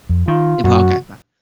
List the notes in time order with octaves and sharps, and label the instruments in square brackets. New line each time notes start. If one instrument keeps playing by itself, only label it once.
[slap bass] F2
[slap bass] D#3 [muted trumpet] F4
[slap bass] F#2 [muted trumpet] F#4